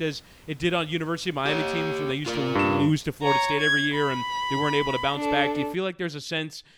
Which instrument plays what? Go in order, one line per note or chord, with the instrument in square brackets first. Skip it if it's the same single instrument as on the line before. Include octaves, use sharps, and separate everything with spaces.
[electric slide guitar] G4 C#5
F4 A#4 D5
[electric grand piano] G2 E7
[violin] C#5 A#5
G#6
B5
D4 A4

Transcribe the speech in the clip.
as it did on University of Miami teams when they used to lose to Florida State every year and they weren't able to bounce back? Do you feel like there's a sense